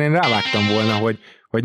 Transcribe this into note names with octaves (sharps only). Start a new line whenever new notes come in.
D4
A#4
C4
C4